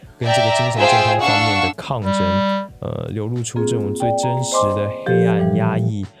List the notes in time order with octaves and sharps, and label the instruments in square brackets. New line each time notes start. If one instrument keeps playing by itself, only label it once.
[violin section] D5 E5 G5 A#5
F4 G#4 C5 E5 G5 E6
D4 F5 F#5 C#6 E6
[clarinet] G3
[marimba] A#3 C4 F4 G#4
D5 G5
A#5
C5 D#5 G#5 C6 D6
F3 G4 A4
A#2 E3 G3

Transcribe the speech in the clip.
跟这个精神健康方面的抗争，呃，流露出这种最真实的黑暗、压抑、